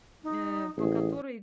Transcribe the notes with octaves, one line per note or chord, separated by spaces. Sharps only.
D#4
A1 G#4